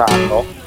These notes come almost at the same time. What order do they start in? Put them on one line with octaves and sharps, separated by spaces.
A2 F#3 G#3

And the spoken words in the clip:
anno,